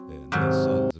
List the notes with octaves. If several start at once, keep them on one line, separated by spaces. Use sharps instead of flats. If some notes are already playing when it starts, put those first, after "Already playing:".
Already playing: F#3 C4
G#2 C3 D#3 F#3